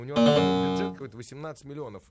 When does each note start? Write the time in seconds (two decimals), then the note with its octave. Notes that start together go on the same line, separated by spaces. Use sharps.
0.16 A#2
0.26 D3
0.36 F#2